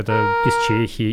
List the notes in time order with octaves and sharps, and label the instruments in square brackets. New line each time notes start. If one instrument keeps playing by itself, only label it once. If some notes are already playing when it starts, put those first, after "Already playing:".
[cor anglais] A#4